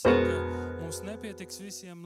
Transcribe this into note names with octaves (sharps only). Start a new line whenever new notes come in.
F2 B2 G#3 B3 D4 F#4 A#4 C5